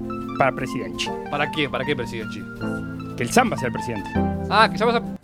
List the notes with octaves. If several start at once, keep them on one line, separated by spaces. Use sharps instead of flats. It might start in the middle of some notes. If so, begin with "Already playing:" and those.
Already playing: A#2 A3 C4 F4
E6
D6
E6
D6
C6
A#2 G3 A#3 A5
G5
A5
D6
C6
A#5
F6
A2 E3 A3 C4 F6
E6
D6
A#5
A5
A5
A5
F2 E3 G3 C4 G5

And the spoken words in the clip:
para presidente. ¿Para quién? ¿Para qué, presidente? Que el samba sea el presidente. Ah, que ya vas a...